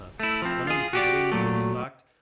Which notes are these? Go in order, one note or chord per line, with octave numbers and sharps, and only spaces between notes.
A3 E4
F3 C4
F4 G#4
F#4 G4 D5
A#2 F#3 A3